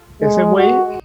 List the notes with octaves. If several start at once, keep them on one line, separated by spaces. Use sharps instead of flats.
G#3
F#4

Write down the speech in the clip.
Ese güey